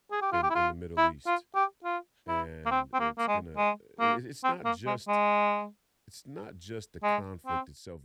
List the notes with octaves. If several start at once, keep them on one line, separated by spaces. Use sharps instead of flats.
G#4
G4
F4
G4
E4
F4
E4
F4
G4
F4
E4
A#3
C4
C4
A#3
A#3
G#3
G#3
A#3
C4
A#3
G#3
G#3
G#3
C4